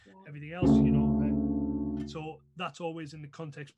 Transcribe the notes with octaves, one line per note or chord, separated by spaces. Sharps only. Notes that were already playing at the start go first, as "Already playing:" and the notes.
D2 C#3 A3